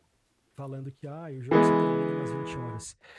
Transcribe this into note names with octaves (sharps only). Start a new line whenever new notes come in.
E3 G#3 B3